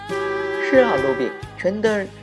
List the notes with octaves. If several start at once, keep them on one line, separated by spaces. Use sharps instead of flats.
F#3 E4 G4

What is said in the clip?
是啊，卢比，全的